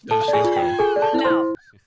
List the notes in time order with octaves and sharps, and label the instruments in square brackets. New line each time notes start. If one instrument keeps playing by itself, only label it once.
[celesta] A4 A5
D5
G#4 G#5
F4
G5
F4
G#4 A4 G#5
D5
A4 A5
E4
C5 C6
E4